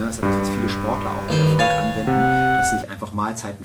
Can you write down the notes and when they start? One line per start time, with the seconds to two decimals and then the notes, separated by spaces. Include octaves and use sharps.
0.23 G2 G3
1.28 A1 D#3 B4 C5
1.59 C#5 F5 G#5 A6
2.07 C3 F#5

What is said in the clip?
Das ist etwas, was viele Sportler auch mit Erfolg anwenden, dass sie sich einfach Mahlzeiten